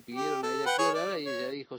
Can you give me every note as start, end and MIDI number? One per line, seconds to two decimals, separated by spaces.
0.14 0.42 67
0.43 0.65 69
0.66 0.78 71
0.66 0.78 78
0.66 0.78 79
0.79 0.89 68
0.79 0.89 73
0.79 0.89 85
0.94 1.14 74
1.26 1.47 73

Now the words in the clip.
pidieron a ella que orara y ella dijo,